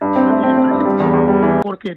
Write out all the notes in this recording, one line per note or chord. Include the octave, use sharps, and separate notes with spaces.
G2
C4
A3
C4
C4
G2
G3
E2
E2
G3
E3